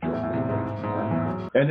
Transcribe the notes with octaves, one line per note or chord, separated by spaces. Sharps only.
E2 E3
A2
A2
C2 C3
G#2
G#2
A2
E2 E3
F#3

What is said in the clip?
drove me away from that, and